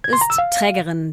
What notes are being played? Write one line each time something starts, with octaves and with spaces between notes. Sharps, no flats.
G#6
C6
A#5
E6
F5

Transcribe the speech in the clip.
ist Trägerin